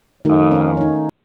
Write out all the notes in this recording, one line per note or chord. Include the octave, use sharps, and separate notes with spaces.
D#3 A3 D#4 F#4
C#4 F5
D#4 C#5